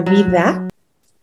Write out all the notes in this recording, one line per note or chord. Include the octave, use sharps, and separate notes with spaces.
F#3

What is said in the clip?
vida